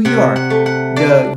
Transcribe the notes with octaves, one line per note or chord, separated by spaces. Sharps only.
C3 F#5
F#5
A3
F#5
D4 D5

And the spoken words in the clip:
you are. The